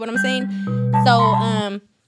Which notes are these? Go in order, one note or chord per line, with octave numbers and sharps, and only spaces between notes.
G3 G6
G3
B2
G3 A5
G3 C6
B5
A5
G3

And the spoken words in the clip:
what I'm saying? So um,